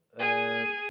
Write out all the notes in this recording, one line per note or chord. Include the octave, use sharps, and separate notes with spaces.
G#4 G#5